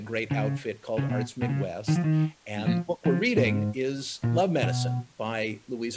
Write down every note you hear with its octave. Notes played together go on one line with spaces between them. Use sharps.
C#3
C#3
B2
B2
C#3
D#3
F3
D#3
F3
F3
A#2
G#2
A#2
B2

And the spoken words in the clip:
great outfit called Arts Midwest and mm-hmm. the book we're reading is Love Medicine by Louise